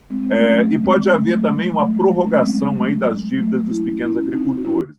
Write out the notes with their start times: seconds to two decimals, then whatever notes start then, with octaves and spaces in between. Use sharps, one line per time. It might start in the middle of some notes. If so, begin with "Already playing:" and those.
0.10 G#3 C4
0.23 C4
0.31 A3 C#4
0.52 F#3 A3
0.84 G#3 C4
1.16 F#3 A3
1.31 F#3 A3
1.48 G#3
1.79 F#3 A3
1.95 G#3
2.12 F#3
2.26 A3 C#4
2.43 G#3 C4
2.74 F#3 A3
3.06 G#3
3.38 F#3 A3
3.70 C#4 E4
4.01 C#4 E4
4.33 C4 D#4
4.57 F#4
4.65 C#4 E4